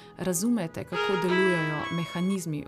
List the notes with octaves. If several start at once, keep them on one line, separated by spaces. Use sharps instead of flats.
G#4 A#4
E4
C#6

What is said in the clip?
razumete, kako delujejo mehanizmi